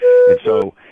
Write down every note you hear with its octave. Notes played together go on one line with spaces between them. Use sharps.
B4
A4